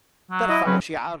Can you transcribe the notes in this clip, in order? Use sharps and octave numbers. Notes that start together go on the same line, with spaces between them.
F#3
E4 D#5
C#3 F#3 C4 C#4 B4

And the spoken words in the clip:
ترفع شعار